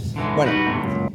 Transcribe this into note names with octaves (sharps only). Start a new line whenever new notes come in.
D3 E3 G#3
G3 D#4 F#4 B4
E2 A2 C3 E3
C#2 F#2 A#2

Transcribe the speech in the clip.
Bueno,